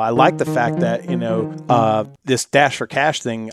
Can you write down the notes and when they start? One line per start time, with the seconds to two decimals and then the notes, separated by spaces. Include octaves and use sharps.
0.16 D#3
0.47 D#3
0.66 D#3
0.77 F3
1.08 F3
1.29 F3
1.38 D#3
1.69 C#3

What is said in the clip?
I like the fact that you know uh, this Dash for Cash thing.